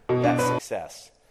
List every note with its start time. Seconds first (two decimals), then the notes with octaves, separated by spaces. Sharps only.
0.09 B2
0.24 D4
0.39 B4